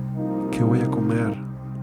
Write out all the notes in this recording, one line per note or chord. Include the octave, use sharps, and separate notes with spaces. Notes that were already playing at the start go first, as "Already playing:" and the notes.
C2 C3 F3 A#3 D#4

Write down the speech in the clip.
¿qué voy a comer?